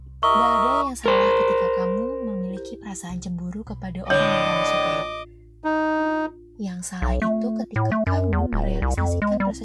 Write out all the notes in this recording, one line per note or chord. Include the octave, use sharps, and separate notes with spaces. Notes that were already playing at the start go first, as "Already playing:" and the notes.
A#4 D#5 E5 C#6
A#4 C5
A2 D3 C#5 D#5 D6
D#4
B1
A3
A2
A3
F#2
E2
D1
C2
F2
G#3
G3